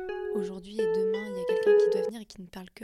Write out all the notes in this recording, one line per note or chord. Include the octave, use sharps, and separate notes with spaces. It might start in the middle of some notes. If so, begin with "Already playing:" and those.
Already playing: F#4
G#4
A4
B4
A4
G#4